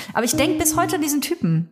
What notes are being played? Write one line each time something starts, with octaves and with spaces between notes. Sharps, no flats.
B2 D#4
B2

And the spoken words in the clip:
Aber ich denke bis heute an diesen Typen.